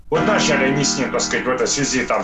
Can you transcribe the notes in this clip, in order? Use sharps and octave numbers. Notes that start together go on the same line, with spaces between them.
D#2 D#3 G3 A#3 F4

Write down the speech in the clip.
Вот начали они с ним, так сказать, в этой связи там